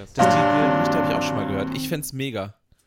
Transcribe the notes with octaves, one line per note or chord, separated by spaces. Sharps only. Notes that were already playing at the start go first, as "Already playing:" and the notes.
G2 A#2 F#3 D4 F5
D#3 C4